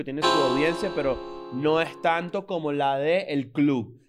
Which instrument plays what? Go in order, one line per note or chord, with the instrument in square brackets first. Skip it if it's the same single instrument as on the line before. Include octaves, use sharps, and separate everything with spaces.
[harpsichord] C#3 F3 C4 C#4 E4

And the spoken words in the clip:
y tiene su audiencia, pero no es tanto como la de el club.